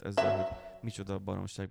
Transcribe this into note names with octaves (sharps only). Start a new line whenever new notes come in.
F#3 E5